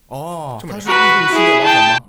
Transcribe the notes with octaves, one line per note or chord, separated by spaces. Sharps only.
F#4 B4
E4 G#4
G5 A5